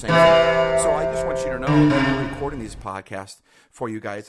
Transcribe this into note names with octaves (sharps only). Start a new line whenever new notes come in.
C3 E3
D3
C3